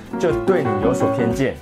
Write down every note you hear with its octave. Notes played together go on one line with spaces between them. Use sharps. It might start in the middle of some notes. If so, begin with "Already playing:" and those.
F#3 A#3
A2 F4
F#3 B3 G4
A2 F#4
F#3 B3 C#4
A2 C#4
F#3 B3